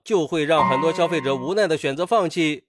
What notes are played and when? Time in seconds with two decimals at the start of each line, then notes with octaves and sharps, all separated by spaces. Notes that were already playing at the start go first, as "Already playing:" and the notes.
0.58 F#3 A#5 C6